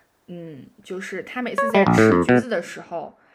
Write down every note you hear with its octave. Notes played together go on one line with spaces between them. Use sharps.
C#5
G3
A#1
A2
F2
B2